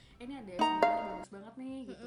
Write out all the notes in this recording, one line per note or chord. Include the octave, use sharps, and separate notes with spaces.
D#4 A#5
F5